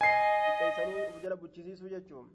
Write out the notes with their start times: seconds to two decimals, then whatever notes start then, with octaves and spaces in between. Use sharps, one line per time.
0.01 D#5 G#5 C7